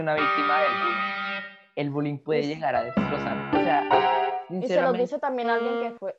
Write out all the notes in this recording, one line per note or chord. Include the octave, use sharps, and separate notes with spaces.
G3 G4 D#6 F6 A#6 C#7
E5
C#2
D4 G4
G4 G#4 C5 E5 F#5 A#5
A#3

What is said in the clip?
una víctima del bullying. El bullying puede llegar a destrozar. O sea, Y se lo sinceramente, dice también alguien que fue,